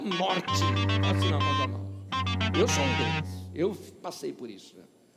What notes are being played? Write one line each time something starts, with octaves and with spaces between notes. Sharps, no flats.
F#3
F#3
G2 C4
C4
A#3
A3
G3
A3
C4
F#2 C4
A#3
A3
G3
D#3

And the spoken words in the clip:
morte? Faça sinal com a tua mão. Eu sou um deles. Eu passei por isso.